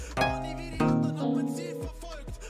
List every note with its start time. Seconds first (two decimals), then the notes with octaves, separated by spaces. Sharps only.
0.17 C3 D#5 F5 G#5
0.80 A#2 D#3 C4
1.20 A#3 B3 C#4